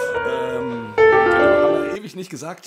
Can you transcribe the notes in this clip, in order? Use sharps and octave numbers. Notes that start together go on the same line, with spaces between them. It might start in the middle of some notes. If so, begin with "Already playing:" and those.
Already playing: B4 C#5
A#4
A4
G4
F4
D4